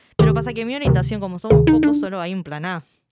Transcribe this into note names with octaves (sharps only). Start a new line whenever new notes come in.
D2 C3 D#3 G4
D2 C3 D#3
D2 C3 D#3 G#4
D#4
D4